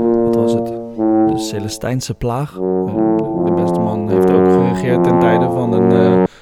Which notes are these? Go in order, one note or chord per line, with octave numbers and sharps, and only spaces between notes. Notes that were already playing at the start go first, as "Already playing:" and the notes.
Already playing: A#2
A2
F#2
A2
F2
F#2
F2
F#2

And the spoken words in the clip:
wat was het, de Celestijnse plaag. Eh, de- beste man heeft ook geregeerd ten tijde van een eh,